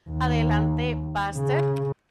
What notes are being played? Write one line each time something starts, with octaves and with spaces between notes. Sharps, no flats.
D#2
C#3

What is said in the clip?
Adelante, Buster.